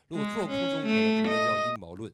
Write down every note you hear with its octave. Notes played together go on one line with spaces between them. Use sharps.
G#3
C#4
A3
D#5